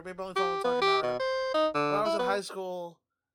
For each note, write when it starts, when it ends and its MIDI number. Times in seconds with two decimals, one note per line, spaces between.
0.36 0.62 67
0.64 0.79 59
0.81 1.00 67
1.03 1.19 47
1.20 1.53 72
1.54 1.68 63
1.75 1.99 50
2.05 2.18 64
2.19 2.34 59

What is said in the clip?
Maybe I only told on Talking Naruto. When I was in high school,